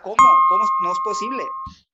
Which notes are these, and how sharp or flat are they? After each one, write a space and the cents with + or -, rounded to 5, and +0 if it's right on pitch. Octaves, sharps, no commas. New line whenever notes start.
C6 +35 D#6 -15